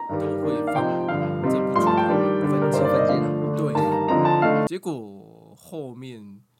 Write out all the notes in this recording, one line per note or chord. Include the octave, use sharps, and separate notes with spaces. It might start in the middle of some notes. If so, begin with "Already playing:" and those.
Already playing: A#5
G2 D#3 G3
D#3 A#3 D4
F5
C3 F3 C4 D#4 G5
G2 D3 F3 F5
C3 G3 C4 D#4
G2 F3 A3 C6
A5
G5
D#3 G3 D4
D3 G3 D4
A#4
G2 D#3 A#3 D4 C5
D5
D#5
D3 F3 A3 D4 F5
D3 A3 D4
G2 D#3 G3 A#3 A5
A#5
D3 F3 C4 D#4 A#5
A5
D3 A3 D#4 F5